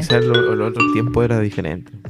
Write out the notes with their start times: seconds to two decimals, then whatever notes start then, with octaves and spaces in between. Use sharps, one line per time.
0.10 A4
0.34 F#4
0.80 D4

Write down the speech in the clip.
Quizás lo- los otros tiempos era diferente.